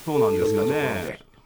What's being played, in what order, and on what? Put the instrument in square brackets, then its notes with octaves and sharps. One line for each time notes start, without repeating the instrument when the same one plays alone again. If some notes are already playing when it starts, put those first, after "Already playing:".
[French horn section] A4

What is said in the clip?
そうなんですよね。